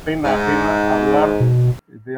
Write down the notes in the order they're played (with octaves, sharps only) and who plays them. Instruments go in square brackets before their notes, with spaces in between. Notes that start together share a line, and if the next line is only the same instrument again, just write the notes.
[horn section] G#2
[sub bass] B2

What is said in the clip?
pena ajena hablar de